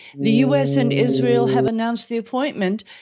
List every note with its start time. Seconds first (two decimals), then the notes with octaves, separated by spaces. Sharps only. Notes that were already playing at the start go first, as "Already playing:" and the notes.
0.16 C#3
1.08 C3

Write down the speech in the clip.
The U.S. and Israel have announced the appointment